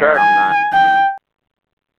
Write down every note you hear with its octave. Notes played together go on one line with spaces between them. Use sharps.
G#5
G5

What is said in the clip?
check? I'm not.